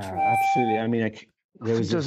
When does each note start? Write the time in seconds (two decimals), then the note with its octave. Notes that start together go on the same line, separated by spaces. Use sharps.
0.16 G5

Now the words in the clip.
centuries. absolutely. I mean, like there was So this.